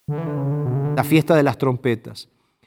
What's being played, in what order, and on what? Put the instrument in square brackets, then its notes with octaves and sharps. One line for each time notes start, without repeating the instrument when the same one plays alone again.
[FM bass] D3
E3
D3
C#3
D3
B2
C#3
D3